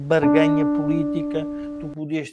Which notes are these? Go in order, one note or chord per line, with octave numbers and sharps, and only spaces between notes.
D4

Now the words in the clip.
barganha política. Tu podias